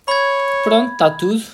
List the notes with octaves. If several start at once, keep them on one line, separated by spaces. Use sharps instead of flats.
C#5 B5 G#6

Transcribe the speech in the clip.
Pronto, está tudo.